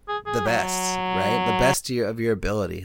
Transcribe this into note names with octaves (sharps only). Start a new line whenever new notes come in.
G#4
G#4
F#3